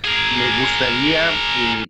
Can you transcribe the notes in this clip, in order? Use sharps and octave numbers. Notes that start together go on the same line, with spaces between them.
G#4 A#4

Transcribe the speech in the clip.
Me gustaría, eh,